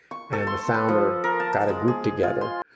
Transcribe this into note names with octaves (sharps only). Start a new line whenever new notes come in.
C#6
A4
C6
B4
F3
A#4
A5
G#3
G#4
F4
C6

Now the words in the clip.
and the founder got a group together